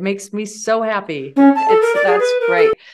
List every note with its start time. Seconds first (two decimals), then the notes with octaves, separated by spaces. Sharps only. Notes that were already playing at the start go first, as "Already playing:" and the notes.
1.36 C#4
1.55 A5
1.68 A4
1.82 A#4
1.95 D5
2.07 G#4
2.19 B4
2.41 A#4
2.57 A4